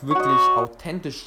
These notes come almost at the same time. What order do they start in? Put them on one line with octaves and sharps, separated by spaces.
C#5 F#4 D#5